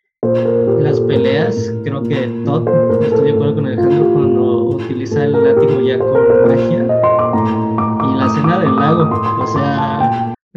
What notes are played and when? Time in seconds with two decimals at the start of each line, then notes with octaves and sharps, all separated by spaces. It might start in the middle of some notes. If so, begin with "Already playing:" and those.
0.23 A#2 C5
0.45 A#4
0.67 A#2 G4
0.89 A4
1.12 A2 A#4
1.57 A2
2.01 A#2
2.45 A#2
2.67 C5
2.89 A2 A#4
3.12 A4
3.34 A2
3.78 A2 F4
4.01 G4
4.22 A2
4.67 A2
5.11 A2 A4
5.34 A#4
5.56 A#2 G4
6.00 A#2 C5
6.15 A#4
6.30 C5
6.44 A#2 C5
6.89 A#2 D#5
7.03 C6
7.19 D6
7.33 A2 A#5
7.78 A2 D6
8.00 D6
8.22 A2 D#6
8.44 D6
8.66 A2 D6
8.78 D#6
8.88 D6
9.00 D#6
9.11 A2 C6
9.26 C6
9.41 C6
9.55 A2 D6
9.77 A5
10.00 A#2 G5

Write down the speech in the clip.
Las peleas, creo que Todd, estoy de acuerdo con Alejandro cuando utiliza el látigo ya con magia, y la cena del lago, o sea,